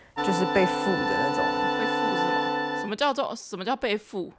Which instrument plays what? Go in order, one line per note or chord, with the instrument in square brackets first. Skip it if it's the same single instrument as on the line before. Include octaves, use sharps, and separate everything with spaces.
[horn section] D3 C4 B4 A5